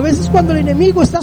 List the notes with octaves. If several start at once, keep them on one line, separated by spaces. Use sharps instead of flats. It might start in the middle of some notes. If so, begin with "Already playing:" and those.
Already playing: E2 C#3
F3